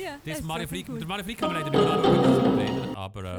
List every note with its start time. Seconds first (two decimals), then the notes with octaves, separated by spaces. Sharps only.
1.43 D#4
1.74 B1 D3 G#4
2.04 G2 C#3 F3 C#4 G4
2.24 C3 A#3
2.45 B1
2.67 A#5